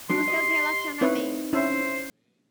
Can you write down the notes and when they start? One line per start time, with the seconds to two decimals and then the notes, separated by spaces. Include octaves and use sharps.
0.10 G3 D4 F#4 C6
0.28 G4 D#5
1.01 C4 D#4 E4 B4 C#5
1.53 C#4 E4 C5 E5